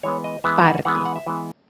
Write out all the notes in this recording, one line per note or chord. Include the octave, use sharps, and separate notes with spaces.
E3 G#3 B3 C#5
D#5
E3 G#3 B3 E5
F#5
E3 G#3 B3 F#5
G#5
F#5
E5
E3 G#3 B3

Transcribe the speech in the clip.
Parte.